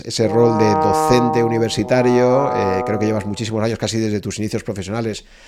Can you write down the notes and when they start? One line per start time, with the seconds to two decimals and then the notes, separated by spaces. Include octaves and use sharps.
0.22 D#3
1.76 B2